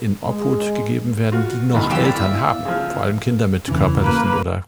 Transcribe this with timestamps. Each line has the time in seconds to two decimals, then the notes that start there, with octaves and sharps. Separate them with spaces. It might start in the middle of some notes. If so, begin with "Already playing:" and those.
0.24 G#3
1.32 F4 F#4
1.73 D2 B2 D#3 B3 E4
1.90 F#2 E3 F4 G4 E6
2.04 D5 E5 F5
2.65 C#3 F3
3.68 E2 C#3 E3 C#4
4.00 A#3 B4